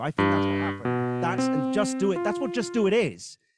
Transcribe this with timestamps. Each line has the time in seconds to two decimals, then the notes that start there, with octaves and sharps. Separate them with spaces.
0.18 G2
0.85 B2
1.38 C4
2.16 F4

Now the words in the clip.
I think that's what happened. That's and just do it. That's what just do it is.